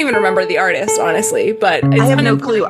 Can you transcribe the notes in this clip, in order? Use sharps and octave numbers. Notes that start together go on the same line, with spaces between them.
A4
A4
C#3